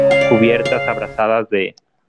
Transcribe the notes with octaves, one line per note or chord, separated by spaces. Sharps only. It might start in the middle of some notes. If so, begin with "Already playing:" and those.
Already playing: C#3 G#3 C#4
F5
D5
F5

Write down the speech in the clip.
cubiertas, abrazadas de,